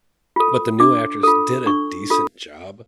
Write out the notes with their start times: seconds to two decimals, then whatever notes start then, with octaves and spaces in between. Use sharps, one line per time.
0.36 F4 A4
0.80 D4 D6
1.23 F4 A4
1.66 D4 C#6
2.10 F4 A4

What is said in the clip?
but the new actress did a decent job.